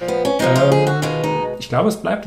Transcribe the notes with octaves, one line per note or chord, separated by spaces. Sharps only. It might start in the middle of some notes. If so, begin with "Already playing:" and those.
Already playing: A#2 F3
B3
C#4
A#2 F3 G#3 D#4
F4
G#4
F#4
B2 G#3 F4
D#4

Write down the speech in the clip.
Ähm, ich glaube, es bleibt